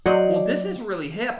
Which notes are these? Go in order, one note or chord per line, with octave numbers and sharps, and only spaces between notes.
F#3 F#4 C5 D5 D#5 F#5